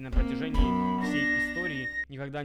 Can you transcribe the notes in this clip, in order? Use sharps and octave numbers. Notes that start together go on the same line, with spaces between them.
A#3 C4
F#2 B3 B5
D4 A#6